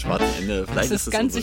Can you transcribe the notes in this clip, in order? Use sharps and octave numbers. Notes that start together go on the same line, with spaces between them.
C3 D#3 F#3
A3 C#4 E4 A4 F#5 A5
B6
A#2 C#3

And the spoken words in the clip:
schwarzem Ende, vielleicht Das ist ist es ganz unsere.